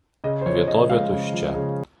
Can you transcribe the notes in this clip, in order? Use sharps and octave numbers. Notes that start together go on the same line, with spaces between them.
C#3 D#5
C5
F3 C#5
C#3 D#5
G#3 F5
C#3
F3
C#3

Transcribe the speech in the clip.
vietovė tuščia